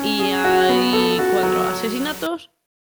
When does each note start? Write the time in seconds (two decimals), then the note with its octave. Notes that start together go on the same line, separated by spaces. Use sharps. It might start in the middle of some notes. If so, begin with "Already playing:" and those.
Already playing: C#4
0.20 G#4
0.44 F#4
0.69 B3
0.93 A4
1.19 F#4
1.43 F#3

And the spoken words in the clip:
y hay cuatro asesinatos,